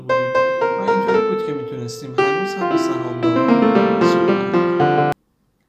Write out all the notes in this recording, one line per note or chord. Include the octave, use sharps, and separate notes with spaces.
C5
C5
A#4
A#4
A#4
A4
G4
F4
E4
E4
C4
A#3
A3
G3
F3
G3
F3
D3
D3